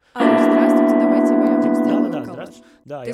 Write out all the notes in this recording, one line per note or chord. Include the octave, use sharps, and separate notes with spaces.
A#3 B3 D4 E4 F#4